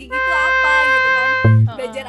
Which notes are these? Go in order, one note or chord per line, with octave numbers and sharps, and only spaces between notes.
C5
A2